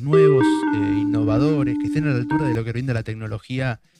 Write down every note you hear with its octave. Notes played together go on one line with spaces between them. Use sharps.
G4
D#4
D#4
D4
D#4